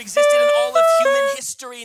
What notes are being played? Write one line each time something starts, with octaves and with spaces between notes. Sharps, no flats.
D5
E5
C#5